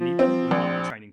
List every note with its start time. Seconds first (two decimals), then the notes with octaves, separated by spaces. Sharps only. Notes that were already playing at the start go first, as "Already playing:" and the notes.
Already playing: F3
0.19 C4
0.51 A#1